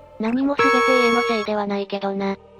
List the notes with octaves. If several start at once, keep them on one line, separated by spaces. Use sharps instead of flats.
A#4 C#6 E6 G#6